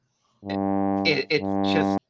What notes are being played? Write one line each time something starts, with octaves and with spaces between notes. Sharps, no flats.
G2
G2